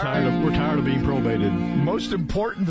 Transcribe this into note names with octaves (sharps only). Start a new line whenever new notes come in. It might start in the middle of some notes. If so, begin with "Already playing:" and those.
A#1 F3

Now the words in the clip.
tired right. of we're tired of being probated. Most important